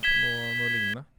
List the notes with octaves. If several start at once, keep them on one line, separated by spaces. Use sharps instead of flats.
G#6 B6 E7 G7